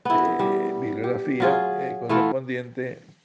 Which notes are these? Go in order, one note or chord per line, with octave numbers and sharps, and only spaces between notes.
B3 E4
G3
G4
F#3 F4 G#4
E3 A3 B3 F4